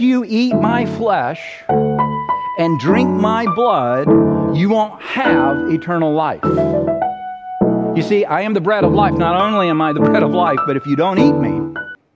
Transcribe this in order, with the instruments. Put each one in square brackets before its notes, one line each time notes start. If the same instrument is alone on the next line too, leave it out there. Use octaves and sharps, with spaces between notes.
[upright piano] F#2 D3 A3 E4 E5
D2 D3 A3 F#5
B5
B5
F#2 F#3 D4
D6
F#1 E2 D3 A3 E4
E2 E3 B3 D4 F#6
E1 E2 D3 F#3 E6
E5
D5
E5
F#5
B1 B2 A3 E4
E1 E2 D3 A3
D6
A2 A3 D4
D6
E6
E2 D3 B3 D4
F#6